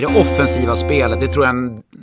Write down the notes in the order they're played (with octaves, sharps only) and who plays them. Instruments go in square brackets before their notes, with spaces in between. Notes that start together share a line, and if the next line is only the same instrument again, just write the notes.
[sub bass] E2 [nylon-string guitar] F3 [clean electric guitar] C4 [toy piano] C#4 C5